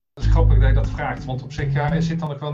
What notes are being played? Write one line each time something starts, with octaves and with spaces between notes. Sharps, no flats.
G#1
C4
D3
C#3
E3